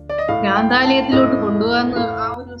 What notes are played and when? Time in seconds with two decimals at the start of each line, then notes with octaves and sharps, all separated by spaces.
0.09 D5
0.18 D#5
0.28 A2 F5
0.56 G5
0.84 A5
1.12 A2 D#5
1.96 A2 F5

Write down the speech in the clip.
ഭ്രാന്താലയത്തിലോട്ട് കൊണ്ടുപോകാന്ന് ആ ഒരു